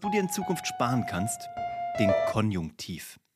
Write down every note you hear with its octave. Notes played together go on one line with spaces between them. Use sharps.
G#5
F#5
F5
F5
F5
E5
D5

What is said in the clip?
du dir in Zukunft sparen kannst? Den Konjunktiv.